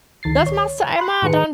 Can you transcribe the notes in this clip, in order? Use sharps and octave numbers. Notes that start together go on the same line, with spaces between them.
D2 D#3 A6 C7
C#5
B5 C6 F#6
A2 D#3 G#4 B4 C#7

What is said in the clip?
das machst du einmal, dann